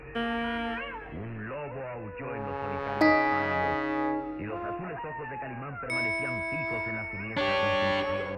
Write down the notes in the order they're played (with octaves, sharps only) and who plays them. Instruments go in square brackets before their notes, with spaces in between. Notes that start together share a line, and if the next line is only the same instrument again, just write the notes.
[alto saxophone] A#3
[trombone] C#3
[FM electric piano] D#4 [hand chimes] G#5 D#6 B6
[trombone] F4
[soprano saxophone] E4 [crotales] C#7
[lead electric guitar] D4 G4 [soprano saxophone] C#5